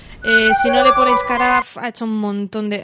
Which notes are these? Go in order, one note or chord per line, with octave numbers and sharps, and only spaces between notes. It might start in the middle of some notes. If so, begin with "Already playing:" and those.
F#6
G5
C#5
D6
B4
C6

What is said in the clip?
Eh, si no le ponéis cara, ha hecho un montón de...